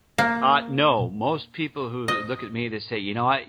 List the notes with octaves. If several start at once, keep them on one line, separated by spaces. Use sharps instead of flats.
A#3
D#5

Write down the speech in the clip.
Uh, no. Most people who look at me, they say, "You know what?